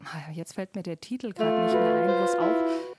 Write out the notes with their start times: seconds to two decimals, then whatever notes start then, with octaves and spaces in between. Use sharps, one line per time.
1.40 A3 F4
1.71 F#4 B4
2.08 C5
2.41 E4